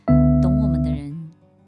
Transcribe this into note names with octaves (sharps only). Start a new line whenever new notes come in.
C#2 D3 B3 E5